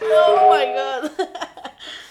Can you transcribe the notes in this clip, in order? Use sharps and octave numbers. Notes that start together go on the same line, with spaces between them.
A4
D#5
F5
G#4
F#5